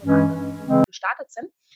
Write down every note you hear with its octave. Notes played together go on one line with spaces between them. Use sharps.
G2 E3 G#3 C#4
C#3 E3 G#3 C4